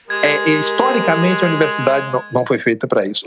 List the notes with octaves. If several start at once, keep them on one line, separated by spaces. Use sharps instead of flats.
G#3 G4 A#4 G#6